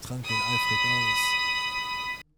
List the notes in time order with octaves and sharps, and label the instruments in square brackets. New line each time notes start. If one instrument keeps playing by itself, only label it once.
[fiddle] B5 D#6